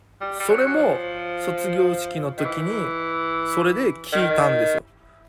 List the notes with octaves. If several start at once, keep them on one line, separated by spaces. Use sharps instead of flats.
G3
G3
F#3
F#3
F3
D#3
E3
D#3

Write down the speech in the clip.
それも卒業式の時に、それで聞いたんですよ。